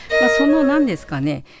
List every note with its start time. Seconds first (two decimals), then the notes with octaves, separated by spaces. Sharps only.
0.10 A#4 D#5
0.47 C#5